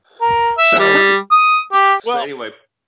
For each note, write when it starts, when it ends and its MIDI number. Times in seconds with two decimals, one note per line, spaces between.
0.21 0.50 70
0.58 0.77 76
0.79 1.16 55
1.32 1.58 87
1.73 1.93 67